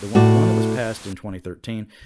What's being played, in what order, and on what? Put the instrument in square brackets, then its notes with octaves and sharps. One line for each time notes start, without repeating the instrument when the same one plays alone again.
[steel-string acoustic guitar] A2 F#4 D5